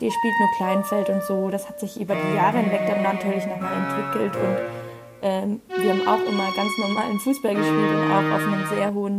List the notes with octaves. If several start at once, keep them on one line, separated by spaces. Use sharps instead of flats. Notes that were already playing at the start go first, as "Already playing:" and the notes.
A#5
D5
D#3 E5
F#3 D#5
C#3 E6
A#2 C5
F#4
C#6
D#3 D#4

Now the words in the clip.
Ihr spielt nur Kleinfeld und so. Das hat sich über die Jahre hinweg dann natürlich nochmal entwickelt und ähm, wir haben auch immer ganz normalen Fußball gespielt und auch auf einem sehr hohen